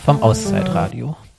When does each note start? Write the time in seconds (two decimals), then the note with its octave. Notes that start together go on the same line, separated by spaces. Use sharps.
0.07 A3
0.26 A3
0.45 G3
0.58 F#3
0.71 E3